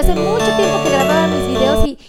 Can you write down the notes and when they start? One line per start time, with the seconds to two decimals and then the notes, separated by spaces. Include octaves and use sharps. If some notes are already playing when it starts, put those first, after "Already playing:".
Already playing: F#2
0.16 D3
0.40 A3 A4
0.63 D3 C#5
0.86 F#2 C#5
1.00 E5
1.09 F#2 D5
1.32 F#2
1.55 A3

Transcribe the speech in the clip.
hace mucho tiempo que grababa mis videos y,